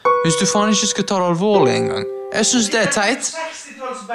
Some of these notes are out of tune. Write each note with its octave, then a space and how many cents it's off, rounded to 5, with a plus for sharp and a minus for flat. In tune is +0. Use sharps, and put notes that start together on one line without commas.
B4 -20 C#6 +0
G4 +0 C5 -10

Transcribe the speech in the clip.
hvis du faen ikke skal ta det alvorlig engang? Jeg syns det er teit.